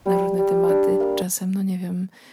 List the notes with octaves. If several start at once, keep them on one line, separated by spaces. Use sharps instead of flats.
G3
G3
D4
A#3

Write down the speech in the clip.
na różne tematy. Czasem, no nie wiem,